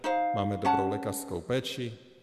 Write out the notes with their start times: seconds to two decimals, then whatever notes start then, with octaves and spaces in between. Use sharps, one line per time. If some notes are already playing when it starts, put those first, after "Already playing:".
0.04 D#4 C5 F5
0.65 C#4 F#5 A5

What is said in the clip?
máme dobrou lékařskou péči.